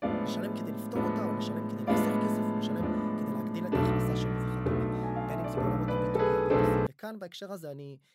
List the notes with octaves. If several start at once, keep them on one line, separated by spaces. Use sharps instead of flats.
A2 F3 G#3 B3 D4 D5 F5
A2 F3 G#3 B3 D4
A2 F3 G#3 B3 D4 D5 F5
A2 F3 G#3 B3 D4
B1 B2 A3 D4
B1 B2 A3 D4
G#5
F5
E5
D5
B1 B2 A3 D4 A4 C5
B4 D5
A4
G#4 B4
B1 B2 A3 D4 A4 C5